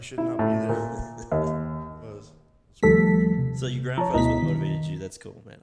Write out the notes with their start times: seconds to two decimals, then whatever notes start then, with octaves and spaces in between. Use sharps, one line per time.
0.18 E4
0.39 A2
0.69 A#2
1.32 D#2
2.83 D#2 F3 G3 A3 A4 B6
3.38 C3
3.98 F3 C#5 A5 A#5
4.14 D2 B2 E4 D#5 A#5 B6
4.43 D#3